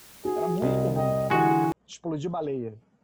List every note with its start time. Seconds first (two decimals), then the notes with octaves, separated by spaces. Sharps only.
0.25 F#4 G#4
0.62 C2 D#5
0.96 D#5 G5
1.30 D3 E3 G#3 F#4 G4 G#5